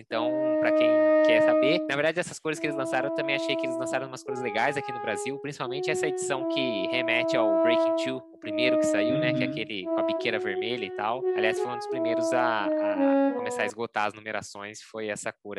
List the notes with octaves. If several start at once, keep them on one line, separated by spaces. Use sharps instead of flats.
D#4
E4
G#4
F#4
E4
D#4
E4
F#4
F#4
F#4
G#4
E4
D#4
C#4
B3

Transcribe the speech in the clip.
Então, pra quem quer saber, na verdade, essas cores que eles lançaram, eu também achei que eles lançaram umas cores legais aqui no Brasil, principalmente essa edição que remete ao Breaking Two, o primeiro que saiu, né? Que é Uhum. aquele com a biqueira vermelha e tal. Aliás, foi um dos primeiros a, a começar a esgotar as numerações, foi essa cor